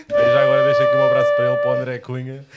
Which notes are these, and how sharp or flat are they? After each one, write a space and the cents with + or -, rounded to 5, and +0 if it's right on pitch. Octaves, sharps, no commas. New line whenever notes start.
D5 -10